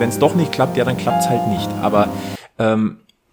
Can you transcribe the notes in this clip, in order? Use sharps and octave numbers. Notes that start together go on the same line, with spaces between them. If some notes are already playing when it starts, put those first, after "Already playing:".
Already playing: G#2 G3 G5
G3
A#3
F3
G2
F3 F5 G#5
F3
G#2
C4
G2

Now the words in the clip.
Wenn es doch nicht klappt, ja, dann klappt's halt nicht. Aber mhm. ähm,